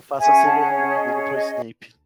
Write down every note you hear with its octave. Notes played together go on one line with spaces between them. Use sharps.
C#4 G#4 C#5 E5 G#5
F#5 A5
C#5
D#5
C#5
D#5